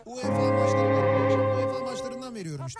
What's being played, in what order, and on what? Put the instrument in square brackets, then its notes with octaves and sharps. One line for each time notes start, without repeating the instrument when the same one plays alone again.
[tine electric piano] G#2 C#4 [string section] C#3 [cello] G4 C5